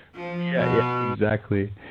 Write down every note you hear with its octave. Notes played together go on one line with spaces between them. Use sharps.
F3
B2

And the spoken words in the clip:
Yeah, yeah, exactly.